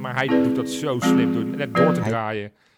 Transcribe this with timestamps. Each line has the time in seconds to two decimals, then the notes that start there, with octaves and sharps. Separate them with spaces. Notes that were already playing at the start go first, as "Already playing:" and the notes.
Already playing: D3 G#3
0.28 C4 E4 G#4 B4 D5
1.02 F3 G#3 C4 F4 G#4
1.75 F3 B3 F4 B4 D5